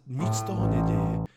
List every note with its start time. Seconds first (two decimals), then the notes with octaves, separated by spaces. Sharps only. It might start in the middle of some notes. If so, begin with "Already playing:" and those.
0.18 A2
0.57 A1